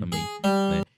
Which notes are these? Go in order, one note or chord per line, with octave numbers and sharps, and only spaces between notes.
G#4
G3